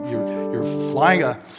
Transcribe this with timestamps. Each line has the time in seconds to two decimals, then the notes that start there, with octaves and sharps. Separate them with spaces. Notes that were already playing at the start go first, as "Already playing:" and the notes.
Already playing: D4
0.14 G3
0.35 A4
0.57 D3
0.78 A4
1.01 D4